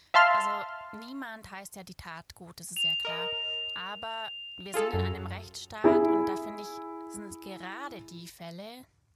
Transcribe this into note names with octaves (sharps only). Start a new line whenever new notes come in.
E5 F5 A5 C6 F6
F7
A#4 D#5
F4 G#4 A4
F#2
E4 G#4